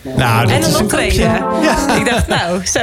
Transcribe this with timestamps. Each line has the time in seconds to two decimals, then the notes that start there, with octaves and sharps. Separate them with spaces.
0.05 C3
0.14 G#2
0.23 A2
0.33 G#3
0.43 F#3
1.20 A3
1.39 C4
1.57 D#4
1.77 C#4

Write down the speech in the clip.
Nou, dat en een is optreden. Ja. Ik dacht, nou, zo.